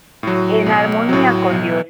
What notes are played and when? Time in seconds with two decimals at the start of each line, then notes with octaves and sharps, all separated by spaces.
0.23 A2 F#3
0.66 B1
1.09 A2 F#3
1.51 B1